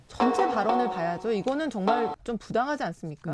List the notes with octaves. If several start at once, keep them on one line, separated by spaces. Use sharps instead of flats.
G#3 A#3 F#4
B3
F#3
D3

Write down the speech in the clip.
전체 발언을 봐야죠. 이거는 정말 좀 부당하지 않습니까?